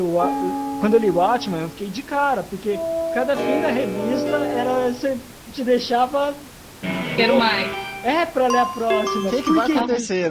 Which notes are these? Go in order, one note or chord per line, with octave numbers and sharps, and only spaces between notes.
C#4 A4 G#5
E4
B2 G#3 A#3 D4
D4
G#4 F5
F#2 E3
D#2 B3
F#4 A#5
E4 G4
G5
C6
G4
D6
D6